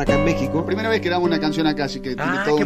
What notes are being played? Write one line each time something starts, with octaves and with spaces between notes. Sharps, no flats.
G2 B3 C#5
G3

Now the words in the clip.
acá en México. Primera vez que grabamos una canción acá, así que tiene Ah, toda una,